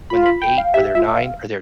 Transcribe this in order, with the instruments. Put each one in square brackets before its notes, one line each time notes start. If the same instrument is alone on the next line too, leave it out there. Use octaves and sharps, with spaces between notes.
[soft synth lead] F4 [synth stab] B5
[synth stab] B5
G5
F5
[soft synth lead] G4 [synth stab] E5
[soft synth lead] F4 [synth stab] E5
[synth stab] F5